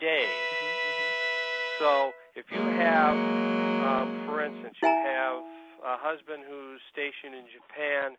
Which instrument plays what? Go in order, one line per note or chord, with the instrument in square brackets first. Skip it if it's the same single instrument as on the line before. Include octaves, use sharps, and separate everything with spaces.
[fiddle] B4 E5
[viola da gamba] F#3 G#3 A#3
[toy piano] E4 E5 G#5 A#5